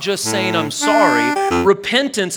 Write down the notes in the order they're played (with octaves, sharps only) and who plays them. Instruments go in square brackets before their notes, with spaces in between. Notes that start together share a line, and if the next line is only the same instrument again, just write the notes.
[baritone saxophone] A2
D4
G4
F2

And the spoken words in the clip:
just saying, I'm sorry. Repentance